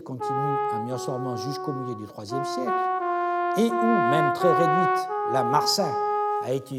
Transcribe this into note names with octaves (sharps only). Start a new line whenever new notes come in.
G#4
F#4
F4
F#4
F4
F4
F#4
G#4
G#4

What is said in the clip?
continue à Myosormos jusqu'au milieu du IIIe siècle, et où, même très réduite, la Marsa a été